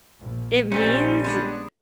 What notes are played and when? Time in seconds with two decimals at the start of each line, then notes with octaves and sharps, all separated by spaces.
0.21 A#1
0.72 A#1 A#2 G3 C4 C#4 C5
1.24 G#3 B3 D4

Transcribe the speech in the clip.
It means